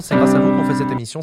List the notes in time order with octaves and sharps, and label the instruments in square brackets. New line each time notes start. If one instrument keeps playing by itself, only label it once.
[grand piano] C3 G3 D4